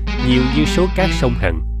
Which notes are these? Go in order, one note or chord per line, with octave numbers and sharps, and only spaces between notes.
G#3
B3
A#3
G#3
A#3
G3
E3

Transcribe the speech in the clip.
nhiều như số cát sông Hằng